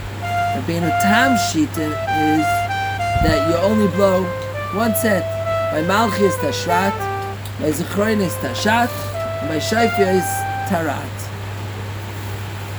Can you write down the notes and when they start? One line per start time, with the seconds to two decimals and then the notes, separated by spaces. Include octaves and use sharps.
0.23 F5
0.83 F5
1.76 E5
2.07 G5
2.38 F5
2.69 G5
3.00 F5
3.30 E5
3.61 C5
3.91 C5
4.22 C5
4.54 D5
4.84 E5
5.45 E5
5.76 C5
6.38 B4
6.69 A4
6.99 G4
7.92 C5
8.84 D5
9.14 E5
9.77 F5
10.07 G5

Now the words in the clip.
Rabbeinu Tam Shita is that you only blow one set. By Malchus Tashrat, by Zichroin is Tashat, and by Shaifia is Tarat.